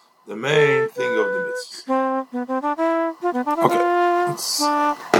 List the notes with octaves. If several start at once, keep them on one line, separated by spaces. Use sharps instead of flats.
A4
B4
C4
B3
C4
D4
E4
F4
B3
D4
E4
F4
D4